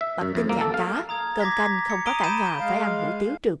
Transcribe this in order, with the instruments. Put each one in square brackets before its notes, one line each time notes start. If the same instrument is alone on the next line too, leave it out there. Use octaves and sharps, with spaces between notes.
[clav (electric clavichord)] E5
F#2
F2
A#3
A4
F5
[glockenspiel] A#5 D#6 G#6
D6 G#6 A#6 B6
C#7
A#5 D#6 D7 D#7 G7
B5 G6 A6 D#7 E7
[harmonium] G#3 F5